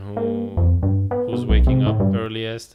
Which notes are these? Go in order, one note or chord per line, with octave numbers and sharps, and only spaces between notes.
A#3
F2
G2
B3
B2
B1
C3
A2
G2